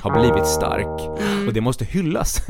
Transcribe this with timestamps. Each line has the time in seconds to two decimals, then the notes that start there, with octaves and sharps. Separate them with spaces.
0.09 C#3
0.13 D#2 D#3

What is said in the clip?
har blivit stark. Och det måste hyllas.